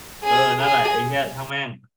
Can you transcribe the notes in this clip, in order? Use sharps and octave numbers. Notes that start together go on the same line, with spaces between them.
G#4
G#4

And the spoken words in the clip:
เออ นั่นแหละไอ้เหี้ยช่างแม่ง